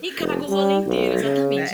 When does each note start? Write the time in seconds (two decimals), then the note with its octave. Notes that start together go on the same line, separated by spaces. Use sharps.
0.19 F1
0.49 G3
0.86 B1
1.23 C#3